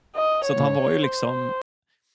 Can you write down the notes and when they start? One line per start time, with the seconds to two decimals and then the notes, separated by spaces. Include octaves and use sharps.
0.16 D#5
0.45 C#5
1.02 C5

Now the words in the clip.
Så att han Ja. var ju liksom,